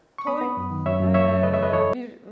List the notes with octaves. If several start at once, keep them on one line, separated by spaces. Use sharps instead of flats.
C#6
B3 B5 D#6
B3
F#2
D#3
F#2 C#5 E5
F#2
E3 C#5 E5
F#2
C#3 B4 D#5
C#5 E5
E2 B4 D#5
E3 A4 C#5